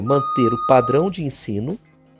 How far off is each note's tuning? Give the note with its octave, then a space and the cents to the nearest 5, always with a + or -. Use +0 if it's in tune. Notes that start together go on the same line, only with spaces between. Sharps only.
D#6 -10